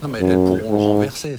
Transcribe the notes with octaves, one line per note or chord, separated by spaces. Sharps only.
F#2
G#2